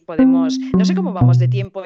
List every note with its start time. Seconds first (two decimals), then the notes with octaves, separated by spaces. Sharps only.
0.19 C4
0.74 F#3
1.21 B2